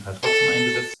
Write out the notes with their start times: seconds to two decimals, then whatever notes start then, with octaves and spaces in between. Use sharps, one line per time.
0.23 A4